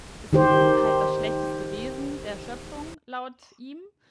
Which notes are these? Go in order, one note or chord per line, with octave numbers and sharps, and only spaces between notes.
D#3 G4 C5